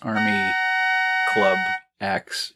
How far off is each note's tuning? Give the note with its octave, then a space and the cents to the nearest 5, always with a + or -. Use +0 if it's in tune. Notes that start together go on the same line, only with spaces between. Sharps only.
F#5 +25 A#5 +0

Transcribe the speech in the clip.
Army club axe.